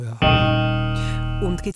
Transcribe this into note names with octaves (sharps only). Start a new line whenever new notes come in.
D#1 D#3